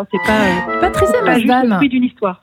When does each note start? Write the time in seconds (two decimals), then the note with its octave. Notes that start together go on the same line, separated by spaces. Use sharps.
0.13 F3 B5
0.39 A#3 A#5
0.66 A2 E5
0.93 A2 D#5
1.19 F3 E5